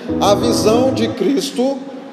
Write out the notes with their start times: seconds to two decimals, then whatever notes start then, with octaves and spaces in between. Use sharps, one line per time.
0.08 E2 B3 D#4
0.25 B2
0.40 E2 C#4 E4
0.58 E2
0.73 A2 B3 D#4
0.90 A2